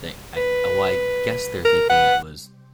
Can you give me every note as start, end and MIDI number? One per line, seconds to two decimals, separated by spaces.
0.37 1.73 71
1.65 1.85 70
1.90 2.14 71
1.90 2.17 78